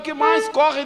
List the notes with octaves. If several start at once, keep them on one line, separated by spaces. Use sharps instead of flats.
A4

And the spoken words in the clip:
que mais corre